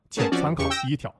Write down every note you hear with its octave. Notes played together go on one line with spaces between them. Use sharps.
A3 B3 C#4 G#4 A#4 A5
F3 C4 C#4 F#4 D5
F#2
E2 C#3 G4 C#6
G5 E6 G6 A#6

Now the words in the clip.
请参考第一条。